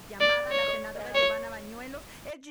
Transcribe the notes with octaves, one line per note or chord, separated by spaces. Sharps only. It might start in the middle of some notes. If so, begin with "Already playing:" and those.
D5
C#5
C#5